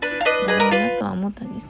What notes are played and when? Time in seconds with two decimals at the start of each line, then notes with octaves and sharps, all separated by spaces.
0.02 D4 B4
0.21 F5
0.25 D4 B4 D#5
0.48 G#4 B4 D#5
0.60 A#4
0.71 F4 B4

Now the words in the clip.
だろうなとは思ったんです。